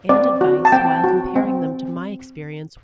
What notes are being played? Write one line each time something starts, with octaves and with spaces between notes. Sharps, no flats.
C4 D5
F#4
A5
C4 G5
F#4
C4